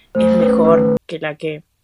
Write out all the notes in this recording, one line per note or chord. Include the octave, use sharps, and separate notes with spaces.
A3 C5
C#4 B4
D#3 B4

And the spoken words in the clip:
es mejor que la que